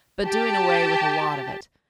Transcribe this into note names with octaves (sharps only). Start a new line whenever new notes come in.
G4 A5